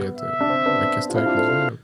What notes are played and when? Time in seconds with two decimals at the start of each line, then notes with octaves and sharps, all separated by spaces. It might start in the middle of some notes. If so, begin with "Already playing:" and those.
Already playing: B3
0.17 E5
0.41 D4
0.50 C4
0.66 B3 D4
1.10 F4
1.15 C4 E4 F5
1.26 D4 F4
1.37 A4 C5
1.48 A4 C5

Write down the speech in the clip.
и это Strike, не знаю.